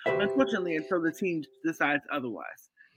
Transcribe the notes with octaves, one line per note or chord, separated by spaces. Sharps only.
F#4 G4 B4 C5 E5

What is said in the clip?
unfortunately, until the team decides otherwise.